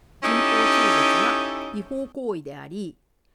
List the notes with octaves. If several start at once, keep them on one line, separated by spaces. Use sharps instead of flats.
C#4 D#4 E4 G4 A4